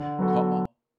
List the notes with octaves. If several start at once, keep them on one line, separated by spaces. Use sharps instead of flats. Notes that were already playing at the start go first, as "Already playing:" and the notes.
Already playing: D3
F#3 B3 F#4 A4